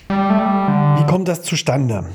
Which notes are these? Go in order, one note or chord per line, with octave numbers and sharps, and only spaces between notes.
G3
A3
G3
D3